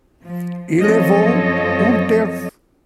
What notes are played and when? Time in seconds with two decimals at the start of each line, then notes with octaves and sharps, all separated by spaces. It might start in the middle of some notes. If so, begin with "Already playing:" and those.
0.23 F3
0.81 F#2 F3 C4 A4 C#5 D#5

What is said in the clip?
E levou um terço.